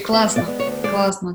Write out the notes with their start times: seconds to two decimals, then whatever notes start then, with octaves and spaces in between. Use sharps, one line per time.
0.12 B3 E5
0.30 G#3
0.36 D5
0.48 B3
0.59 C#5
0.66 D2
0.84 G#3 D5